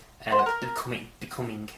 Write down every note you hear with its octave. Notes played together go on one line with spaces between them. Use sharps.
C5
F#5
A#4